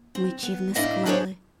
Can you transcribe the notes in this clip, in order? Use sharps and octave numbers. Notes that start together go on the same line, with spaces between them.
C4
B3
A2 D4 E4 D5 D#5 F5
E3 D4 G#4 A#4 C5 C#5